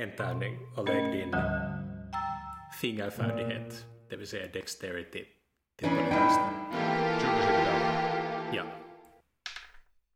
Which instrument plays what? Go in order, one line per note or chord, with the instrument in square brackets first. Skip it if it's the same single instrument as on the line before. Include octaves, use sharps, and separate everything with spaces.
[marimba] B2
A3 C#4 A#4 D#5
D2 G#2 D3 F3 G3 F#5
G5 A#5 E6 A6
[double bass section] A#2
[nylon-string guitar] E3 [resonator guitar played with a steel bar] B3 C#4 D4
[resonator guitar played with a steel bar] A2 G3 G5 [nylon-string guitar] D#4 E4
[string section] E3 A#3 F4 G4 A4